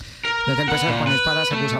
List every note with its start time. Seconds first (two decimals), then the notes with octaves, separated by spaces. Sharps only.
0.25 A#4
0.68 F#5 B5
0.87 A#2
1.07 B4
1.52 A3